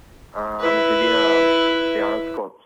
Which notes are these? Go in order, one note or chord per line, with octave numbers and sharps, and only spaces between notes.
E4 B4